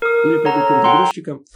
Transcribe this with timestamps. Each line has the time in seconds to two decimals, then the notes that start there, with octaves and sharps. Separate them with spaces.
0.02 A#4 D#6
0.45 A4 C#5 F#5 A#5
0.84 F#5 G5 A#5 C6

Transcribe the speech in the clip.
Или пойду каким-то грузчиком?